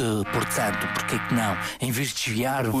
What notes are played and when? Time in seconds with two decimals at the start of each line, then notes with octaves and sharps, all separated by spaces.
0.24 G#2 F3 A#3
0.68 G#3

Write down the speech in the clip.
Porto Santo, porque que não? Em vez de desviar Purp.